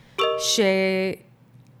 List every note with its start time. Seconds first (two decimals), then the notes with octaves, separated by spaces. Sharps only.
0.18 G4 A#4 D#5 C#6 E6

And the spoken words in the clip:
ששיחת